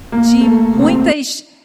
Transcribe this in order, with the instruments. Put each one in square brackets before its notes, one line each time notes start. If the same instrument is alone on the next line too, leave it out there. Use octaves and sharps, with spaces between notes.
[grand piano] A#3
A3
[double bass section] C3 G3 C4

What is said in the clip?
de muitas